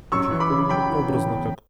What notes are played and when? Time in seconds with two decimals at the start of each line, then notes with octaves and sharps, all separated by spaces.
0.12 F#2 C#6 E6
0.31 E3
0.40 B5 D6
0.50 C#3
0.69 F#2 G5 B5
0.90 E3
1.08 C#3
1.28 E2